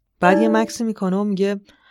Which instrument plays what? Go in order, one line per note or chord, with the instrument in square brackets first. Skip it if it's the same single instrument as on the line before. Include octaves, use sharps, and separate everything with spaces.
[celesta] D5
D#4
E4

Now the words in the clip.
بعد یه مکسی می‌کنه و میگه